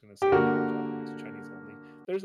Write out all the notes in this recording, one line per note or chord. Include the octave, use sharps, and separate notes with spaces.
G4
D3 A#3 F#4 A#4